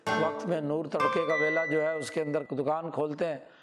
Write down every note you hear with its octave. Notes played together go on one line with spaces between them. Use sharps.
A3 D4 G4
C5 C6 D6
B6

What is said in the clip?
وقت میں نور تڑکے کا ویلا جو ہے اس کے اندر دکان کھولتے ہیں